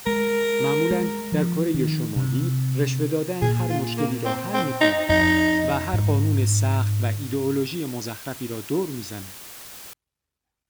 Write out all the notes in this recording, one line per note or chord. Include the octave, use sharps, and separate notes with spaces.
G#3 A#4
G#3
F3
D#3
C3
A#2 G#4
F4
A#3
C4
C4
D#4
F2 D#4
G#2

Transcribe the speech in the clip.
معمولا در کره شمالی رشوه دادن هر مشکلی را حل می کند و هر قانون سخت و ایدئولوژی مزخرفی را دور می زند.